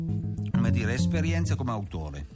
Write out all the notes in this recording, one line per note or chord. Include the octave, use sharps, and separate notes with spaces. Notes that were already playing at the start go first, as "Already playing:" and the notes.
Already playing: E3
G#2
G#2
G#2
C#3 F#3
F#2
F#2
F#2 F3
F#2
F#2
G#2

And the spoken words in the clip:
come dire, esperienze come autore.